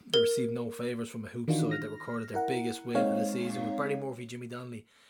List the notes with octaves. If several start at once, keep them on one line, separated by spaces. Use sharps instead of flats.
A#4
D#3 E3 D4 D#4 F4 F#4
F6 A#6
E4 A#4 F#5
G#3 C4 D#4 C#5 F5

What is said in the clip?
They received no favours from a hoop side that recorded their biggest win of the season with Barry Murphy, Jimmy Donnelly,